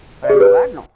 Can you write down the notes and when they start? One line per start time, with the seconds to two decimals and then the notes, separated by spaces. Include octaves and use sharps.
0.24 D5
0.30 G#4
0.35 G4
0.40 B4